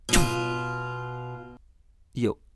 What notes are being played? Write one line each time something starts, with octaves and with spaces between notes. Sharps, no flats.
B2 F4